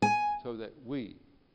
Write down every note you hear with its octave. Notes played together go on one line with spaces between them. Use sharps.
G#5